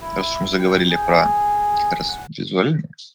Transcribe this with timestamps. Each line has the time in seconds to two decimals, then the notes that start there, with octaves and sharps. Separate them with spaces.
0.02 E4
0.60 G5
0.90 G#4
2.08 F#5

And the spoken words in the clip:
Раз уж мы заговорили про как раз визуальные